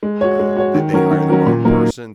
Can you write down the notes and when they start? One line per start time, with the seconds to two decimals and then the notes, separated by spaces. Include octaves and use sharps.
0.03 G#3
0.21 F#4 C#5
0.39 G#3
0.57 F#4 C#5
0.75 D#3
0.93 F#3 C#4 F#4 A#4
1.11 D#3
1.29 F#3 C#4 F#4 A#4
1.46 A#2
1.65 F#3 A#3 D#4 A#4